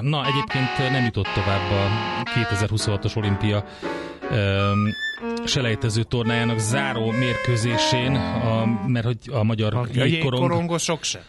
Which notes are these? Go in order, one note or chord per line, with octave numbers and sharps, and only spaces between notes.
A3
F#4 G#4
F3 G#4
A#3
G#2 D#3 E4
G#2 D3 F#3 G3 A3 D4
E3 F3 C#4 D4 G#4 A4
C#3 B3 C#4 F#4
D#6
A6
A#3
C#3
A4
G#3 E4
C5 C#5
C#4 D#4
F2 A3
G3 G#3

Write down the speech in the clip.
Na, egyébként nem jutott tovább a 2026-os olimpia selejtező tornájának záró mérkőzésén, a, mert hogy a magyar a jégkorong jégkorongosok se.